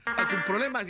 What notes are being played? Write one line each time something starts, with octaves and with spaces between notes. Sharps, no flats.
A#3
A#3
D4